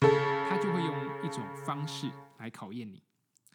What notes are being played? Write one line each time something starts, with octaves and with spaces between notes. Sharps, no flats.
C#3 A4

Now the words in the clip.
他就会用一种方式来考验你。